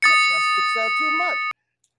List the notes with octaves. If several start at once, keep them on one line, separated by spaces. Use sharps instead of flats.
D#6 A6 C#7